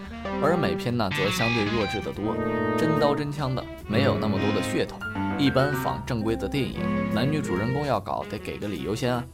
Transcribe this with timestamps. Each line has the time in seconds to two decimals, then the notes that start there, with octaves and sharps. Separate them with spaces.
0.25 G3
1.12 D3
1.26 F#3
1.39 G4 G#5
1.66 G#3
1.81 G5
2.23 A#2 A3 D#4
3.89 G#2 C#3 F#3
4.34 C4 D#4 F4
5.01 F6
5.15 G2
5.30 A1
5.47 G6
5.59 F#4
5.72 C3
5.86 A#5
6.21 C4
6.77 G#2 F3 G#3 B3 C#5
7.44 A#4